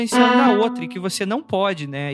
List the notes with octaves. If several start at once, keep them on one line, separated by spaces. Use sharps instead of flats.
B3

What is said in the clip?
na outra e que você não pode, né?